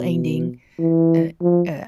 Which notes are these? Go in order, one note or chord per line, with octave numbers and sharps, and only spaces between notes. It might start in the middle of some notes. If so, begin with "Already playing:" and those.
Already playing: B2
E3
F3